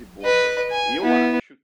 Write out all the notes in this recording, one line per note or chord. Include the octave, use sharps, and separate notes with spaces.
B4 D#5
G#5
B3 E4